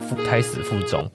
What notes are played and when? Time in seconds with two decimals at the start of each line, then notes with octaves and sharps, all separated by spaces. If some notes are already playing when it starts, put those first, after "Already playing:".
Already playing: A#2 A#3 D#4
0.17 G#4
0.56 G#4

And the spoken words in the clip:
胎死腹中。